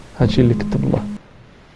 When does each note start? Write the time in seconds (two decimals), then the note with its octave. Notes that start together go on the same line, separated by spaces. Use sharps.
0.22 G#3
0.37 G#3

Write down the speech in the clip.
هذا الشيء اللي كتب الله.